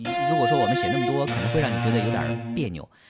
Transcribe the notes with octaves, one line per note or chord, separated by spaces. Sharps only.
F4
A#2